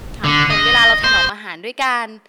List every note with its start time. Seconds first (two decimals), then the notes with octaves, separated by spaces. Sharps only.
0.24 D3
0.50 D#5
1.04 C5